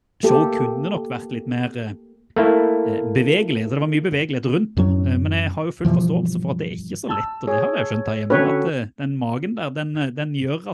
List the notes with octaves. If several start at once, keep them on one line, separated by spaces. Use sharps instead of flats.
A3 A#3 G4 A4
A3 A#3 E4
F#2 A2 F#3 C#4
G2 B2 E3 F3
A5 E6
G#4 C#5
D3 C#4 F#4 A4 B4 C#5 G5